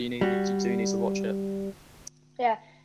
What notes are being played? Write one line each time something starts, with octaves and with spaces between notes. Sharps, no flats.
G3 F#4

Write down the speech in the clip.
You need you do need to watch it. Yeah,